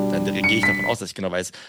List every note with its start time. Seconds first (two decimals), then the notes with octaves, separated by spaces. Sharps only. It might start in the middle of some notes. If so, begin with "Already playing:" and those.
Already playing: B2 G3 D4
0.44 C#7
0.63 B6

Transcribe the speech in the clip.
Dann gehe ich davon aus, dass ich genau weiß,